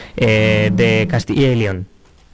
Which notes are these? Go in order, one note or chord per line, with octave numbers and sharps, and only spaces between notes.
F#3
F2
E2
F#3
E3